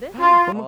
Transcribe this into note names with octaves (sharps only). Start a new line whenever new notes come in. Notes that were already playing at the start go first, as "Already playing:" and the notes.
F4